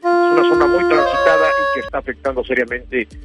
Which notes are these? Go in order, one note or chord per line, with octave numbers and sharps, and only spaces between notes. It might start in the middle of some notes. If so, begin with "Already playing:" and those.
F4
D#5
C#5
C5
C#5